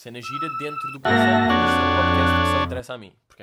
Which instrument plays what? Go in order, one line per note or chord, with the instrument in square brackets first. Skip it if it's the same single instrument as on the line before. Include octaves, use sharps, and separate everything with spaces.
[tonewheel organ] E6
[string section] G#2 A#3 A#6 [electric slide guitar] F#4 [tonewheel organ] E5 A5
[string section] F2 [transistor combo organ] D4 C#5 [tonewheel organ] F#6